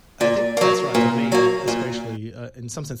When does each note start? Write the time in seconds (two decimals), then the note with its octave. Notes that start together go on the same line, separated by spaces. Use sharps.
0.21 A#2
0.57 F#3 A#3
0.95 A#2
1.32 F#3 A#3
1.68 A#2